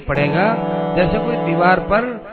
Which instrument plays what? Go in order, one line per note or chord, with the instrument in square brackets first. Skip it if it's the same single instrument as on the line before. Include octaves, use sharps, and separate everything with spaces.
[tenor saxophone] D3 [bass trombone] E3 [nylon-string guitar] F#3 F#5 A5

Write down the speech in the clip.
पड़ेगा, जैसे कोई दीवार पर